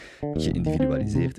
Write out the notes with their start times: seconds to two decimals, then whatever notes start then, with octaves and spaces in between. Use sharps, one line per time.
0.23 D3
0.36 D#2
0.49 F1
0.66 D#3
0.80 C4
1.00 G#2
1.15 C3